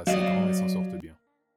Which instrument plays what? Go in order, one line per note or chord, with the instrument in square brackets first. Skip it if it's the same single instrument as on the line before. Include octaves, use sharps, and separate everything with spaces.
[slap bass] F#3 [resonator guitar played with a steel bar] D5 D#5 F5